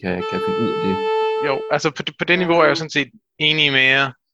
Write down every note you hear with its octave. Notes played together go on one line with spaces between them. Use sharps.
A4
E3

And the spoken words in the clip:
kan, kan finde ud af det. Jo, altså på, på det niveau er jeg sådan set enig med jer.